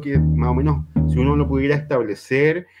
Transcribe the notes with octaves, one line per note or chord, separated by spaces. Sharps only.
D#2 D#3 A#3 C#4
D#2 D#3 A#3 C#4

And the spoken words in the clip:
que más o menos, si uno lo pudiera establecer,